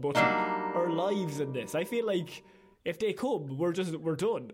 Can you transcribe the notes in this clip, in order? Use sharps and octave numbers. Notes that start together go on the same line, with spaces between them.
F#3 G3 A#3 D4 D#4